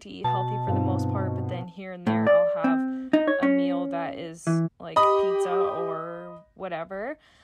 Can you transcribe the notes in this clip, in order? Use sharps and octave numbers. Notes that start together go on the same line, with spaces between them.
B2 A5
G2 C4 D#4 F4
A2
D5
C4
D#4
C#5
C#4
E3
G4 D#5 B5 D#6